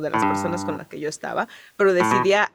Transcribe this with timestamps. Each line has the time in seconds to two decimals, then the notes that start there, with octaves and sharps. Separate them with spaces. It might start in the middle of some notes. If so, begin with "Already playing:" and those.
0.14 A2
0.22 G2
2.00 A2
2.11 B2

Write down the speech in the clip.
de las personas con las que yo estaba, pero decidía